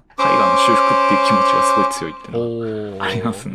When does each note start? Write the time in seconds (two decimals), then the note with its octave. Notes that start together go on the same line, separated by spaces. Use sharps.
0.19 C#4 C5 D6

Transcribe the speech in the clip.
絵画の修復っていう気持ちがすごい強いっていうのはありますね。